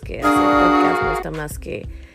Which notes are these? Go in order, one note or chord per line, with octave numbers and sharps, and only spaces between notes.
D4 F#4 G#4 A#4 F5 D#6